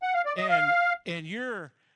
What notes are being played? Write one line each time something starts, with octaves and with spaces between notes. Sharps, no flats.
F#5
F5
D5
D#5
F5